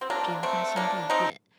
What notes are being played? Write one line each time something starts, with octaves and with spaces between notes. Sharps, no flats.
C4
A#3 D4
A3 C4
A#3 D4
C4 D#4